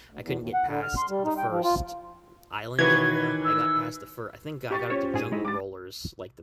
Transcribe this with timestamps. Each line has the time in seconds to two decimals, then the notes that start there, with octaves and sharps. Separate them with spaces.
0.11 D2
0.23 E2
0.40 D#2
0.54 F#5
0.67 D3
0.83 F6
0.97 C6
1.09 G3
1.25 D#4
1.38 G5
1.50 F3
1.64 F4
2.79 D#3 E3 F#4 B4 C#5 B5 G#6
3.45 E6
4.70 G4 C#6 A6
4.90 C#4 F4 C5 C#5
5.14 G#2 G#4 D#7
5.32 G#3 D#4 E4
5.45 G#3 D6 A6